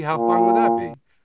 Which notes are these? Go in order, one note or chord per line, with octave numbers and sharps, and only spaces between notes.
A#2